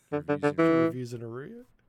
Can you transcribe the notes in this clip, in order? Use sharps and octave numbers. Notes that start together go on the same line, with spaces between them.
D3
D3
D3
E3